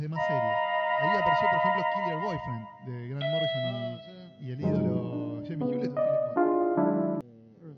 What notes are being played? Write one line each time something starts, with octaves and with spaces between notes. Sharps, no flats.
D#5 F5 A#5 B5
E5
G2 F3 F#3 G#3 D#4
D4
C#3 B3
D5 D#5
D4 E4 F4 G#4
D#3 F#3 G#3 D4 E4